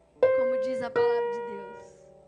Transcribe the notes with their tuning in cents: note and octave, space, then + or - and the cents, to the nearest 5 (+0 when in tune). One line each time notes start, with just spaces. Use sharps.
C5 -5
A#4 +30